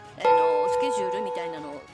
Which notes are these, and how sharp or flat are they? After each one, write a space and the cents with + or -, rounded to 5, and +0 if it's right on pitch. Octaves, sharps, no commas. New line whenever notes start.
B4 +0 A5 +0